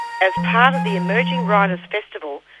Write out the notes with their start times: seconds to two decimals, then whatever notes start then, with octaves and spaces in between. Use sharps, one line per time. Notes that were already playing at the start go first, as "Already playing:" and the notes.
Already playing: A#5
0.37 F3
0.74 G#5
0.85 A#5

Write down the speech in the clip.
as part of the Emerging Writers Festival